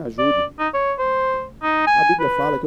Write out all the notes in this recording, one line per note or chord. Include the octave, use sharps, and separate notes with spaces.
D5
D#4
C#5
C5
D#4
G#5
B4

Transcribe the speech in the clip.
ajude. A Bíblia fala que